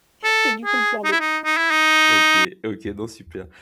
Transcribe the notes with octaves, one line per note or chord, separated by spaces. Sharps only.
A4
G#4
D#4
E4
D#4
D#4
E4
D#4